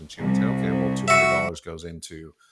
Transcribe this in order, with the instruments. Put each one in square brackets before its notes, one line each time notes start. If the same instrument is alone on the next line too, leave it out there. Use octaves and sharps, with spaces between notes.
[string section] C2
[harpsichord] F#4 E5